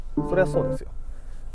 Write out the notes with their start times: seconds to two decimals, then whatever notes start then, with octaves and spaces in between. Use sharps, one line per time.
0.17 D3
0.54 C4